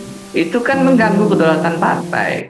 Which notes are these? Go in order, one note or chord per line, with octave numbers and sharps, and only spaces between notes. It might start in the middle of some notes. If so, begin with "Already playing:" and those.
Already playing: G3
F3
F3
D#3
F3